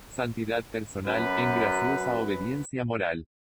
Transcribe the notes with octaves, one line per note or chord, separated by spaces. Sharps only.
F#2 B4